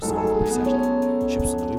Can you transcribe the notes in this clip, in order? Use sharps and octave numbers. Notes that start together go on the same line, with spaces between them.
G#2 F#3 A3 A4
G#4
A4
G#4
B3
C#4